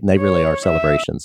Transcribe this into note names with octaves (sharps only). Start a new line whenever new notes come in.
C#5
E5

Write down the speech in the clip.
And they really are celebrations,